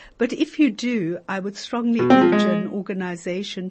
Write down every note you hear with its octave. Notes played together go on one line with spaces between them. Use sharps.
B2
C4
F3
G#3